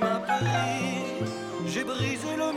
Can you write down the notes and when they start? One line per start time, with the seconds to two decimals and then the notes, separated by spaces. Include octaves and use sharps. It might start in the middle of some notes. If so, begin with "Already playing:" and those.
0.02 G3 D5 E5
0.29 F#5 G#5
0.41 A#2 G#5
0.54 F5 G5
0.81 F#3
1.21 A2
1.59 F3
1.99 A2